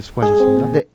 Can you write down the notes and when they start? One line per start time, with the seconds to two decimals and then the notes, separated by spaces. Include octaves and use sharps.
0.22 G#3 G#4
0.40 C4
0.57 A#2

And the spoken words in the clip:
수고하셨습니다. 네,